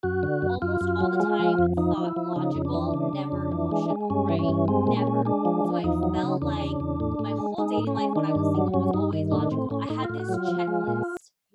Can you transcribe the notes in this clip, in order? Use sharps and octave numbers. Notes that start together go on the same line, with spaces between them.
F#2 F#4
D3
F#2
F#2 F4
F#2
F#3
G#3
F3
F2
F3 D#4
F3
E4
F3
C#3 D#4
F2
D4
E3
C#3
C#3
F2
E3
G#3
G#3
G2 C#4
E3
C#4
G2
G#3 C4
A#2
C#4
G#3
G#3 D4
F3
F3
E2 D#4
F#3
C#3
E2 D4
C#3
E2
A2
A2
G#3
G#3 D#4
A2
C#4
G#3
D#3 D4
G2
F#3
G2 C#4
G2 D#4
D#3
A2 D4
A2 C4
A2 C#4
A2 D#4
A2 F4
F#4
F#3
F4
F3
G#3
A#2